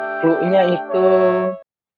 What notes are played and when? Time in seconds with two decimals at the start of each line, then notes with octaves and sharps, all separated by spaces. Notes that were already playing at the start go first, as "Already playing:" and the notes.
Already playing: A3 D4 G4 E5 G5
0.90 C#5 E5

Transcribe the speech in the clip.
clue-nya itu